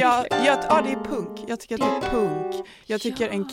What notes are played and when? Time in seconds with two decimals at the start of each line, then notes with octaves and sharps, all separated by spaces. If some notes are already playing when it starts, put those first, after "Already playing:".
0.31 F3 D4 G4 F5 F#5 A5
0.69 G#3 A#3 A4
1.81 C4 C#4 E4 G#4 A4
2.01 G3 F#4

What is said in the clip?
jag, jag, ja, det är punk. Jag tycker att Det- är punk. Jag tycker en Ja.